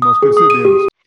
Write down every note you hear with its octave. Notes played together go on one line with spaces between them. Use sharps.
D#6
G#4
D#6
D#7
G4